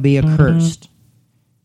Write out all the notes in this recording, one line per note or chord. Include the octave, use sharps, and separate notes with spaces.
D#3
D#3
E3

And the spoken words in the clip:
be accursed.